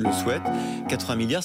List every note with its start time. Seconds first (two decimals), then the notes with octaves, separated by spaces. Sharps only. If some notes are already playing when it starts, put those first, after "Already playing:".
0.05 F#2 F#5
0.45 C#3 F3 A#3 F#5
0.85 F#2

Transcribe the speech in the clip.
le souhaitent. 80 milliards,